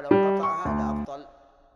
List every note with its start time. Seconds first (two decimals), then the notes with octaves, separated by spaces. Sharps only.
0.11 G3
0.43 C#6
0.65 D2